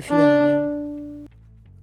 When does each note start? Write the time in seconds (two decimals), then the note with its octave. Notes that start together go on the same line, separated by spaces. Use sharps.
0.10 D4